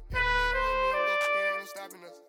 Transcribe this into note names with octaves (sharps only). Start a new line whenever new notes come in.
B4
C5
D5